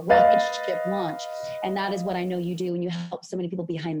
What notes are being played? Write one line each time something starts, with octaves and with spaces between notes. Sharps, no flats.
B4 D#5 F5 A6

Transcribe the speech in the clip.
rocket ship launch. And that is what i know you do and you help so many people behind